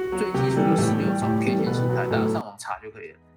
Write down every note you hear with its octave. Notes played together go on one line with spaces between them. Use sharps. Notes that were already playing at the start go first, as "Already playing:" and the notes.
Already playing: F#4
F#3
C3 G4
E3 G3 A4
A2 G4
G3
A2 G4
E3 G3
A4
B2 B4
F#3
A2 A4